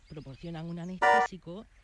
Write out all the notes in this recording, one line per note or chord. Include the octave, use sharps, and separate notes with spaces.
A#4 D5 F#5 A#5 B5